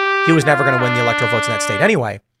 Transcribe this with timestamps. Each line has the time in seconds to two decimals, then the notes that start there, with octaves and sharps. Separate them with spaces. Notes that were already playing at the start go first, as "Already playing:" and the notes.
Already playing: G4
0.43 F4
0.80 D4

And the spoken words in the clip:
He was never going to win the electoral votes in that state anyway.